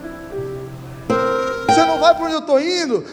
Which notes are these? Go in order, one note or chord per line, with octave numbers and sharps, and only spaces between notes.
C4 A#4
G5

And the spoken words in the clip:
Você não vai para onde eu estou indo?